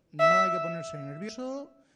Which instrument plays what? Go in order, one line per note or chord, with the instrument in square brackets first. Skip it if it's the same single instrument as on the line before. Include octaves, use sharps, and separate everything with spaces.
[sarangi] E5